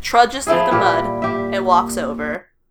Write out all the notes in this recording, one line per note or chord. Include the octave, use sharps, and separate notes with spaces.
F3 A3 E4 G#4
A#2 G3 G4
G4 E5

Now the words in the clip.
trudges through the mud and walks over.